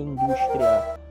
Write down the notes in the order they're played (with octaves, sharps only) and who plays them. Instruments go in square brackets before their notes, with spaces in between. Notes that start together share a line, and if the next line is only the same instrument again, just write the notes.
[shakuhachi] G5
C5
G5
A#4
E5